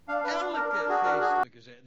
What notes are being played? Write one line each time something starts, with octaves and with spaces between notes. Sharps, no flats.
D4 F5
D4 B4
D4
D4 A#4
D4 A#4
F#4 G#4
D4 A#4
F#4 G#4